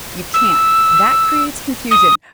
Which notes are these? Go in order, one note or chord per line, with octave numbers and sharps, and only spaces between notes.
E6
D#6